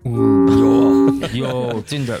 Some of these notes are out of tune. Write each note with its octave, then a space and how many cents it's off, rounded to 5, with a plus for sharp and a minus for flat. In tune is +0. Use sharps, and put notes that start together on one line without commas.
C#4 +0 G4 +0